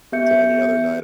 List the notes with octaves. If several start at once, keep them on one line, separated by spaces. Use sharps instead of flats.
B3 G4 E5 G6 C#7